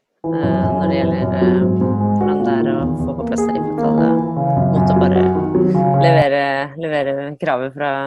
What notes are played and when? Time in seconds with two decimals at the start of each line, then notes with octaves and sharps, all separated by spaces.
0.24 E3
0.43 F#2
0.63 F#2
0.83 E3
1.02 F#2
1.22 F#2
1.42 F#3
1.61 G#2
1.81 G#2
2.01 G#3
2.21 F#4
2.40 A#2
2.60 D#3
2.80 E2
3.00 E2
3.19 A#3
3.38 G#4
3.58 D#3
3.78 A#3
3.98 E3
4.17 E3
4.36 C#3
4.56 F#2
4.76 F#2
4.96 F#3
5.15 F#4
5.35 D#3
5.55 F#3
5.74 C#3
5.94 C#3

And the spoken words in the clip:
eh, når det gjelder hvordan det er å få på plass tariffavtale mot å bare levere, levere kravet fra